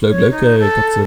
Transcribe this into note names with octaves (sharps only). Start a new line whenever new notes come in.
C#5
D#4
A4